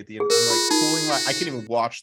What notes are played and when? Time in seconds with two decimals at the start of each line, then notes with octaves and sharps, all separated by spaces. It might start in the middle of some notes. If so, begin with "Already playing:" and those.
0.20 G#4
0.30 F#4 A#4
0.50 F4
0.70 D#4 G#4
1.10 F#4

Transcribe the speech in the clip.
at the end. I'm like pulling my. I can't even watch